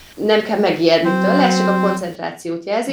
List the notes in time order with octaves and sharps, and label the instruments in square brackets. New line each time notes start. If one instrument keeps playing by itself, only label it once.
[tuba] F#3 [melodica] C4 C5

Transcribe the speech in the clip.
Nem kell megijedni tőle, ez csak a koncentrációt jelzi.